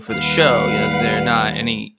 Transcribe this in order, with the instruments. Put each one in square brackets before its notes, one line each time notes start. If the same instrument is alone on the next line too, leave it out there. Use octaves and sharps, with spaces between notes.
[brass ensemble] D#2 G3 [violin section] B4 F#5 [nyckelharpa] F5